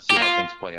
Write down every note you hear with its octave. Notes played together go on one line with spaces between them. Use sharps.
G4
A#3
F4